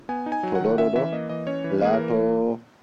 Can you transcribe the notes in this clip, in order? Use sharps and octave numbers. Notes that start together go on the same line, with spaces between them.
B3 G#5
D#4
G#5
F#3
D#3 F#5
C#4 E5
E3 E5
A#3 D#5
E3 D#5
C#4 C#5
E3
B4
A#3 G#4
A#4
E3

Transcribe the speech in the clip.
To ɗo ɗo ɗo laato